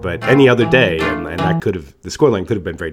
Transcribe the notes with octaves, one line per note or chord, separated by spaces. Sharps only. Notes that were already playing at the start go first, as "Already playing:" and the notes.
Already playing: A#2
A3 C4 F4
E3
A3 D4 F4 A4
E3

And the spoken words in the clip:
But any other day, and, and that could have the scoreline could have been very